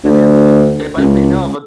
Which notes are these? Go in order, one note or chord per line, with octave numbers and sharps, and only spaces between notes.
D2
C#2